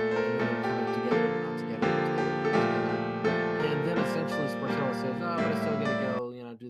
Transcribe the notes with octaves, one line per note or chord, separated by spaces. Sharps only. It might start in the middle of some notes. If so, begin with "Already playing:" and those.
Already playing: A#2 A3 A4
C5
A#4
A#2 A3 A4
G4
G4
D3 F3 A#3 A4
D3 F3 A#3 G4
G4
A4
A#2 F3 A3 G4
G4
A#2 F3 A3 A4
A#4
A#2 G3 A#3 C5
D5
A#2 G3 A#3
A2 G3 A#3 E5
E5
D5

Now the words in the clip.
and then they're kind of together but not together, but together but not together. And then essentially Sportello says, "Ah, but I still got to go, you know, do